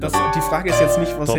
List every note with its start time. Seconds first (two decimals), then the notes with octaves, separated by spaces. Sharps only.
0.13 D4 G4 C#5 F#5
0.68 A#2 D#3 F4 D5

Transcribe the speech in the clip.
Das, die Frage ist jetzt nicht, was Top.